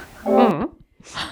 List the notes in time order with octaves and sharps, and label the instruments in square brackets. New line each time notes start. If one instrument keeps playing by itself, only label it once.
[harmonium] A3 C4 [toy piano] G4 D5 G5
[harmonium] A3